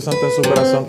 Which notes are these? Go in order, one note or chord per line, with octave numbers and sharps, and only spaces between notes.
B4
C3
C4